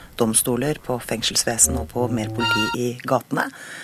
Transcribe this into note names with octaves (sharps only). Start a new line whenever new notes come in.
D#2
A2
A#5 F6